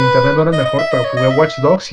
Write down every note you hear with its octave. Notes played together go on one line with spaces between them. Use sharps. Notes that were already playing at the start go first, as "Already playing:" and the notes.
Already playing: B4
D#5
D#5
E5
D#5
C#5
D#5
E5